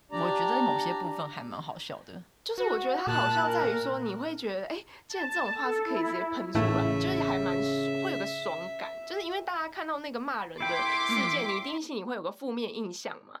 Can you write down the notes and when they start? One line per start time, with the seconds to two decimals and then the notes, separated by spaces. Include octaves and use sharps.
0.12 D4 G4 D5 A#5
2.58 F#4
3.07 A#2 A5 F#6
3.46 A#4
5.10 A5
5.55 A4
5.85 E4
6.55 A1 C#3 A3 E4 E5
10.60 E4 G5 C6 D6 B6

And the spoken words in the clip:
我觉得某些部分还蛮好笑的，就是我觉得它好笑在于说，你会觉得，哎，既然这种话是可以直接喷出来，就是还蛮爽，会有个爽感，就是因为大家看到那个骂人的事件，嗯、你一定心里会有个负面印象嘛。